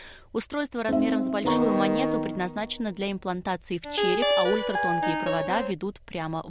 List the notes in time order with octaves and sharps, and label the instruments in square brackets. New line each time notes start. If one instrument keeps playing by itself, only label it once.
[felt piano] C4 D#4 E5
[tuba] D#3 [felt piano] B3 A#5 C#6
[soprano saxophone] D4
G#4
D5
B4
G#5
D#4
C#5
C4